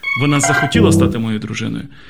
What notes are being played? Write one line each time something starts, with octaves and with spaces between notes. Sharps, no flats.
C#6
F5 G5 B5 C6
G2 E3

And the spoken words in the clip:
Вона захотіла стати моєю дружиною.